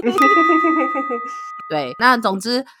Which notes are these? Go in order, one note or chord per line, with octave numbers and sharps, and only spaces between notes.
D#6 B6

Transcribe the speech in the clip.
对，那总之